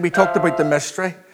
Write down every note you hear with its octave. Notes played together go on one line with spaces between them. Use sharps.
F3 E5 F5 F6 G6